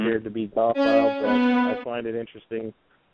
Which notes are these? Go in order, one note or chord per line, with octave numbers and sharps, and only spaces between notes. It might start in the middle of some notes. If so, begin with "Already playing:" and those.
C#4
B3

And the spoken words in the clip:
appeared to be docile, but I find it interesting.